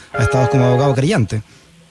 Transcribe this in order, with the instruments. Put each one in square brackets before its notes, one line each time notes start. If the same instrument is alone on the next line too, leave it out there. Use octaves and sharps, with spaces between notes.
[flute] G#4 [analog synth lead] D5 [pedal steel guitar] F5 F6 [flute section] G#5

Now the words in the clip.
has estado como abogado creyente.